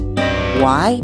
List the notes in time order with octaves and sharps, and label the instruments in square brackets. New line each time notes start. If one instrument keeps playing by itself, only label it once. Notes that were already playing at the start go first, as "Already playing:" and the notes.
[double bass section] C2 F#2 A2 [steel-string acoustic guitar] C4 [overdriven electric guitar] B4 D5 [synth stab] D#5 A#6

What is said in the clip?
Why?